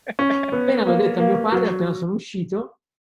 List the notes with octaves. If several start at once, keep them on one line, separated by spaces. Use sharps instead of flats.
C#4
B3
A#3
A#3
F#3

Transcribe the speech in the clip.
appena l'ho detto a mio padre, appena sono uscito,